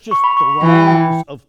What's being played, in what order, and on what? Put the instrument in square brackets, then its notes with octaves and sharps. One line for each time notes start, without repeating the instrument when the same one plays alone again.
[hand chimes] C#6
B5
C#6
B5
[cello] E3 [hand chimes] B5
[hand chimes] G5